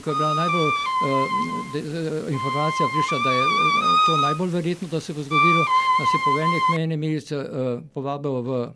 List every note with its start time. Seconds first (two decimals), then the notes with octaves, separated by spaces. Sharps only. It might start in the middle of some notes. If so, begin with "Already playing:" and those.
0.11 D#6
0.48 D6
0.85 C6
2.35 C6
3.09 D6
3.84 D#6
5.32 D6
5.69 C6
6.44 C6